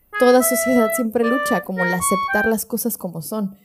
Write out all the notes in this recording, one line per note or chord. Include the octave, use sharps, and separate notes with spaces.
G#4
E5
D5
A#4
C#6
G5